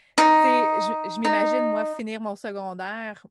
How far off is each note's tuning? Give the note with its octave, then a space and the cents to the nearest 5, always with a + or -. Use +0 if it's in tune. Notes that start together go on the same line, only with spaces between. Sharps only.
D#4 +5
D#4 -15